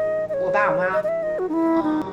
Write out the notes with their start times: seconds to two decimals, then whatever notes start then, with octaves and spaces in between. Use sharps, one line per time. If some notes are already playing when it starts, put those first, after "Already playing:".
Already playing: D#5
0.29 D#5
0.34 C#5
0.93 D#5
1.04 D#5
1.08 E5
1.23 D#5
1.39 F#4
1.49 D#4
1.53 E4
1.83 D#4